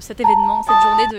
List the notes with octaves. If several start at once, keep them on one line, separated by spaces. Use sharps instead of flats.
A5 A#5
A5 D#6